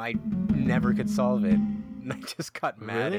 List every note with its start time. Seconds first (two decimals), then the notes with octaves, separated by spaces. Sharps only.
0.14 A3
0.32 F#3
0.49 G#3
0.66 E3
0.83 G#3
1.51 C4